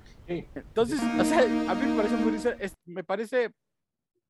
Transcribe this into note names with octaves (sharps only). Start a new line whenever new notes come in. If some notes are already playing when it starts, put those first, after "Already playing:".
A#3 D#4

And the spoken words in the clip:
Sí. Entonces, o sea, a mí me parece muy risa, es- me parece,